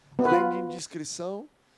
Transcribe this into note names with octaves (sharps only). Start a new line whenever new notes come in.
B3
B4
F4